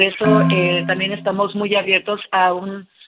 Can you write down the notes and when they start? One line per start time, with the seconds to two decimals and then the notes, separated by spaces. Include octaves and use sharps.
0.24 E3 C4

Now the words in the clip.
eso eh, también estamos muy abiertos a, un,